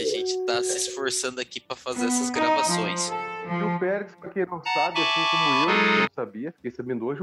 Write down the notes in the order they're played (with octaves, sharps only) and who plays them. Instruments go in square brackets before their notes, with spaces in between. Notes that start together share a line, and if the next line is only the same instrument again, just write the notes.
[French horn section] F#4
[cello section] B3
D#4
F3
A4
F3
[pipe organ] F#5 A5 A#5
E5 G#5 A5 B5 C#6 D6
F#3 G#3 D#4 F4 G#4 A4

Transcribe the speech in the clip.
A gente está se esforçando aqui para fazer essas gravações. E o Périx, para quem não sabe, assim como eu, não sabia, fiquei sabendo hoje,